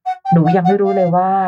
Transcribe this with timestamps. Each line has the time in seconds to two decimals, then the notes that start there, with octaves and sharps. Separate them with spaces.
0.05 F#5
0.25 G5
0.44 F#5
0.64 F#5
0.83 F5